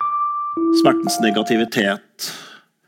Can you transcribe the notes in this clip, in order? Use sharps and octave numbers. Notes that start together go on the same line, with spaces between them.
D6
E4
F5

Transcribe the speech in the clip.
Smertens negativitet.